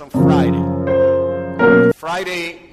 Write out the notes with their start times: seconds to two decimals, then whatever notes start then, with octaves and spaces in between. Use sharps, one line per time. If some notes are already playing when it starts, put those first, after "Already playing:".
0.14 F#2 C#3 F3
0.87 C5
1.59 B2 F#3 A#3 C#4 A#4